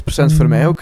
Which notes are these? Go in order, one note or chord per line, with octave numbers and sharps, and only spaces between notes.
D#3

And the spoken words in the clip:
voor mij ook.